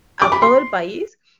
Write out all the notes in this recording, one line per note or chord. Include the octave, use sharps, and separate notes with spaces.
D6
B5
C6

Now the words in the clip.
a todo el país,